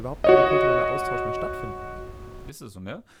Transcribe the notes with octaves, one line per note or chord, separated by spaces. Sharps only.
F#4 C#5 D#5